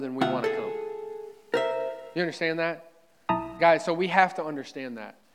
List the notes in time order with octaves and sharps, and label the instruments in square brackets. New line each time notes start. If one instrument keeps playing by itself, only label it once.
[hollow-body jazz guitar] D2 B2 F4 E5 F#5
G#4 A4
A#4 C5 E5
[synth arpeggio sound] B1 E4 E5 A5 A#5 D#6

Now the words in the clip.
than we want to come. You understand that? Guys, so we have to understand that.